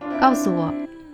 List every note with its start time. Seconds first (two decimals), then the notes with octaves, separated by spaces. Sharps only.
0.01 D4 F4
0.10 C4 E4
0.21 D4
0.32 D4